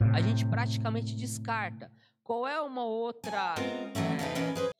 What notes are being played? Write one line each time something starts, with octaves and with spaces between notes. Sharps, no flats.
A2 C3
D2 G#5
G#3 B3 C4 F4 A#4
E3 F#3 A3 C#4
E2 A3 D#4 B4
E3 C#4 A#4 B4 D#5
G#4 B4 C5